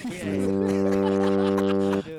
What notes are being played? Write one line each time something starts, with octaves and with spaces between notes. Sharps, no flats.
G2